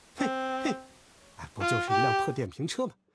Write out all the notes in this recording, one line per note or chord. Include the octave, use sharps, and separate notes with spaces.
C4
F4
G4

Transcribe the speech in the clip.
嘿，嘿，哎，不就是一辆破电瓶车吗？